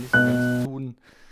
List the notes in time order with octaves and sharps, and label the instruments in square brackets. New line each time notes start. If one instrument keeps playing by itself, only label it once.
[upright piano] B2 F#6